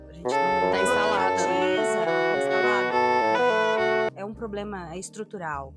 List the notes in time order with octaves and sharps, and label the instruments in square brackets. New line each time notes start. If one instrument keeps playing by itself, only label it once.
[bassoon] B2
[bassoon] C#3 [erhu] A4
[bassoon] F#2
[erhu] B4
[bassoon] E2
[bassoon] F#2 [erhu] A4
[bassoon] F#3
[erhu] F#4
[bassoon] A3
[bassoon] E3 [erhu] F#4
[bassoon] C#3
[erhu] F#4
[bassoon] B2
[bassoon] B2 [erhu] A4
[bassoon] A2
[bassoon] B3 [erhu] B4
[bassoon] A3
[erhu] F#4